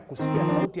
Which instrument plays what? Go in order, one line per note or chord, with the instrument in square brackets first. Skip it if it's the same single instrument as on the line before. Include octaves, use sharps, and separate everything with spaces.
[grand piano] D#3 [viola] C4
[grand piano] F3
D4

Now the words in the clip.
kusikia sauti